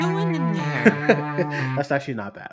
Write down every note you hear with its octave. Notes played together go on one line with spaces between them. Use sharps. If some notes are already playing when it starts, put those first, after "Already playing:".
Already playing: E3
D3
C3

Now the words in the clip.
doing in there? That's actually not bad.